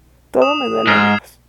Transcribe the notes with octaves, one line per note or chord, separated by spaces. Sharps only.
D#6 E7
G#2 F6 G#6 C7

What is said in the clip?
Todo me duele, amigos.